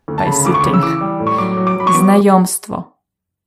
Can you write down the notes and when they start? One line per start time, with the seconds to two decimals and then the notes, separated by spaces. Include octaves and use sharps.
0.08 D2
0.18 A5
0.26 C#3 B5
0.45 D2 D6
0.54 C#6
0.63 C#3
0.74 E6
0.82 E3 D6
1.01 G3
1.20 A2
1.27 C#6
1.38 F#3 D6
1.57 F#3
1.67 D6
1.76 F#3 B5
1.87 C#6
1.94 B3 D6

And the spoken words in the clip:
by sitting. Знайомство.